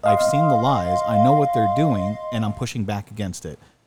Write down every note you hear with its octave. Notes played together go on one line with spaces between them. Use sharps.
D#5 F5 C6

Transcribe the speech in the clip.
I've seen the lies. I know what they're doing, and I'm pushing back against it."